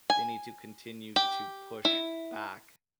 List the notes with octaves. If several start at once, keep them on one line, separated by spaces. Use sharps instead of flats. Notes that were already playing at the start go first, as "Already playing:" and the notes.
G#5
G4
E4